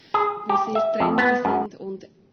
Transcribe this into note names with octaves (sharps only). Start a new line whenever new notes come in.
G#4
G4
E5
F2
B3
F#2